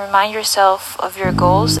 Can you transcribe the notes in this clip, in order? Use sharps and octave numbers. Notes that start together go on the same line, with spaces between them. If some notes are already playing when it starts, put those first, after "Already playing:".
G#1